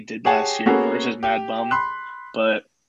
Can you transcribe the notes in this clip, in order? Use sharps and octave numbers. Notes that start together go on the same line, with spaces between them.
G4 G#4 C#5 F#5 G#5 A5
A#3 B3 C#4 F#4 G#4 A4
G4
B5 C6 F#6